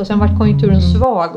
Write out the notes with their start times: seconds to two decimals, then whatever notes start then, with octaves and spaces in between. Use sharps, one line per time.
0.11 A3
0.20 F2
0.28 G#3
0.45 C#3
0.62 E3
0.70 E2
0.78 F3